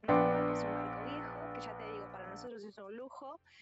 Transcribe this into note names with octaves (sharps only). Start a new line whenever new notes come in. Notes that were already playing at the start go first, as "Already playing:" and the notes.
A#1 B3 D4 G5 C6